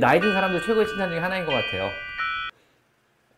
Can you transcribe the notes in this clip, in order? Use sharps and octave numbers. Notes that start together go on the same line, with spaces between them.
D6 F#6 G6 A#6 D#7 F#7
B6 D7 D#7 F7 G7
E6 F#6 A#6 D7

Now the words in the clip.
나이 든 사람들 최고의 칭찬 중에 하나인 것 같아요.